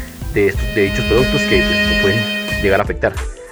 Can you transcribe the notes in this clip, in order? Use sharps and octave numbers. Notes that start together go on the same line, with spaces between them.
G#3 D#5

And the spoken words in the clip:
de, estos, de dichos productos que pues lo pueden llegar a afectar